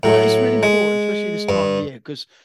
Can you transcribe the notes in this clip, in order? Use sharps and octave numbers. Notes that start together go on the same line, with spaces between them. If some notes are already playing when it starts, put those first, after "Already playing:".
A2 F#3
G#3
G2